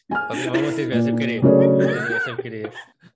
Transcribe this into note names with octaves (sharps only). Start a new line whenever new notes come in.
G#5 F6
E4
A#2
C#3 F#3 A3 C#4 D4 G#4